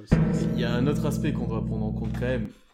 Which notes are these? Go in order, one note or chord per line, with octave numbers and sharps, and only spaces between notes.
B1 D#3 E3 A3